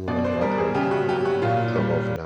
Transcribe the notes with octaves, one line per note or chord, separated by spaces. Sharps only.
B2 D5
C5
G3 A#4
G#4
C#3 G4
F#4
F#3 G4
F#4
A#2 F4
G3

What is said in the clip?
הוא לא נראה כעת קרוב